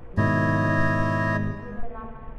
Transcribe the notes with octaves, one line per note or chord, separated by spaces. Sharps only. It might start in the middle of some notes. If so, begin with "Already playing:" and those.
G#2 B2 D#3 E4 C#5 D#5